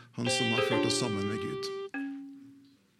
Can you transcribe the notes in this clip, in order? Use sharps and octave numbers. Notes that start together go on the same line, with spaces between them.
G4 C5
G#4 A4 C5
D4 F4 C#5
C#4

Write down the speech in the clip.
Han som har ført oss sammen med Gud.